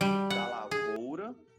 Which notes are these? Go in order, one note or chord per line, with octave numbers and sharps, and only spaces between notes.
G3
F#5
G#4